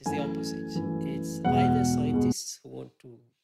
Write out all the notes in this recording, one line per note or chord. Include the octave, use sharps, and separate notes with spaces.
F#2 E3 A3 G#5
F#2 E3 A3
E2 B2 G#3 F#5
B2 G#3